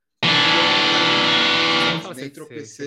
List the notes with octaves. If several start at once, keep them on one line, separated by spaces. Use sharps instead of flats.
E3 D4